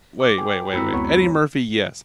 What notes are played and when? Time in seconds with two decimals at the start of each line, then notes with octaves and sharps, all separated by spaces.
0.20 D6
0.38 B4 G5 G#5
0.73 F#2 G#3 C4 E4 F#4 A#5 B5 E6
0.94 D2 B3 C#5